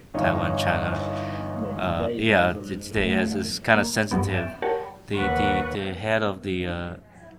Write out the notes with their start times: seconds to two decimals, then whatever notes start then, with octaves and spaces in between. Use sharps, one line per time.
0.14 G1 E3 D#4 C#5 D#5 F5
2.96 A3
3.74 A#3
4.11 G2 F#3 B3
4.34 E5 G6 A6 D7 E7
4.62 G4 A#4 C#5 F#5 A5
5.13 D#2 B4 F#5 C#6